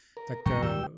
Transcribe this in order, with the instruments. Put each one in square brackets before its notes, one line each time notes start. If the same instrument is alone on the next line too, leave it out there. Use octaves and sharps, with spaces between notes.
[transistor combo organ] A#4
[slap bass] F2 G#3 [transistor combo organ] G5 A#5 C#6
[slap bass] D#2 G#2 G3 [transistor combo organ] G4 G5 E6